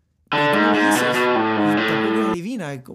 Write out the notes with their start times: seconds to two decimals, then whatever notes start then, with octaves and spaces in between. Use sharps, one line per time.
0.33 D3
0.53 G#2
0.74 G#2
0.95 B2
1.14 B2
1.35 A2
1.56 G#2
1.77 A2